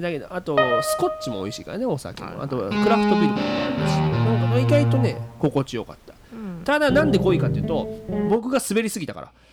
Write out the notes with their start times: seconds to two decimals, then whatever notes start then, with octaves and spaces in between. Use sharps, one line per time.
0.58 D#5
2.71 G#3
3.36 C4 D4
3.78 D#2
4.12 A#2
6.89 C2 F3 G3 G#3
7.28 C3 D#3 G3
7.47 G#1
7.64 A3
8.09 F#3 G#3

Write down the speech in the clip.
だけどあとスコッチも美味しいからねお酒も、あとはクラフトビールもいっぱいありますし、なんか意外とね心地よかった、ただなんで5位かっていうと 僕が滑りすぎたから。